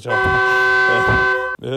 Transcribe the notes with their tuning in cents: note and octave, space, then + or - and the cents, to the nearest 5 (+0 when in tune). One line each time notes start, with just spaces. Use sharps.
F#4 +40 C5 -40 B5 +20